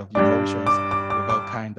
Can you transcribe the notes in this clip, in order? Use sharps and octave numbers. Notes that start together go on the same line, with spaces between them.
G2 G3 D4 D6
D6
D6
D6
D6